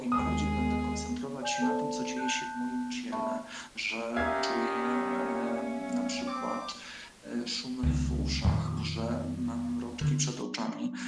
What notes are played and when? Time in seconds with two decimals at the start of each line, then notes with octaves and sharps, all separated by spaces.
0.12 D#2 G#3 G#4 D#6
1.41 D5 G#5 G6
1.62 A4 C5 D5 A5
2.17 A5 F#6 G6
3.12 E5 A5 B5 C#6
4.16 D#3 C#4 G4 E5 F5 G#6
6.27 C4 D6
7.83 C#2 D#3
8.44 F2 A#2 D#3 G3
10.01 D3